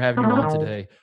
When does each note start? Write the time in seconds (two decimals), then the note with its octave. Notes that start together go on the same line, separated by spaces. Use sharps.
0.17 B3
0.23 A3
0.30 B3
0.36 C#4
0.42 D#3